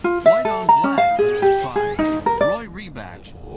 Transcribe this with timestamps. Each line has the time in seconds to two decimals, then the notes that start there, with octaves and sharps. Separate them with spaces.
0.04 F4
0.26 E5
0.45 A4
0.69 A#5
0.84 C#4
0.98 F5
1.19 G#4
1.42 G4
1.76 G#4
1.99 D#4
2.26 A#4
2.41 D5